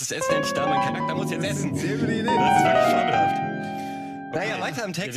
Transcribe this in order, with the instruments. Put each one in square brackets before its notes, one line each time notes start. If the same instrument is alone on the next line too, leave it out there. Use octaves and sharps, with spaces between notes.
[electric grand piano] C5
[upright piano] F3 G#3 C4 [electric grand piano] C#5
[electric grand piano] C#5
[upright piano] F3 G#3 C4 [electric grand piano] C#5
[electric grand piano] G5
B5
[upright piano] D#3 F#3 A#3 C#4 F4
[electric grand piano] B5
[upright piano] D#3 F#3 A#3 C#4 F4
F#2 D3 F#3
F#2 D3 F#3
G#2 E3 G3 A#3 D#4
[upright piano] G#2 E3 G3 A#3 D#4 [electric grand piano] A#5
[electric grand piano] F#5
G5
[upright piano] F#3 A#3 D#4 G4 [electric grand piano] F#5
[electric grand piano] E5
D#5
[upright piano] F#3 A#3 D#4 G4 [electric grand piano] F5
[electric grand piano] F#5
[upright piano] C#3 E3 G#3 C#4 F#4 [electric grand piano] G5
[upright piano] C#3 E3 G#3 C#4 F#4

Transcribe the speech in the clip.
das Essen endlich da, mein Charakter muss jetzt Das essen. sehr gute Idee. Das ist Ja. wirklich fabelhaft. Naja, weiter im Text.